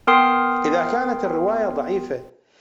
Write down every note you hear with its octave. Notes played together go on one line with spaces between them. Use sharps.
B3 A#4 G5 C6 D#6 C7